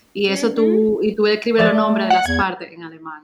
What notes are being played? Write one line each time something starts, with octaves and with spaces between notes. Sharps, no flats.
F3 D5 E5 A6
A3
F#5
E2 G#6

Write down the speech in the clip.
y eso tú, y tú escribes los nombres de las partes en alemán.